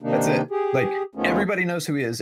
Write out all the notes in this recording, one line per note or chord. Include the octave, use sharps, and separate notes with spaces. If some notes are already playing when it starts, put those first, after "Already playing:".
C3 D#3 A#3 D4 D#4
G4 G#4
D#2 D#3 F3 A3 B3 C#4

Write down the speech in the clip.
That's it. Like everybody knows who he is.